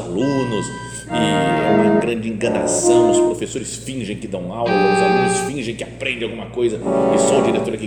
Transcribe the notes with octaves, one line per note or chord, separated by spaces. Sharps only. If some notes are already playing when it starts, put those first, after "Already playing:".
B5 G6
D#2 D#3 D#4 A#4 F5
G#3 E4
F2 A2 F#3 C4 D4 D#5
D#4 F4
F#3 G4 G#4
C#3 E3 F#3 G3 A3 C#4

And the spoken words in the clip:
alunos e é uma grande enganação. Os professores fingem que dão aula, os alunos fingem que aprendem alguma coisa e só o diretor é que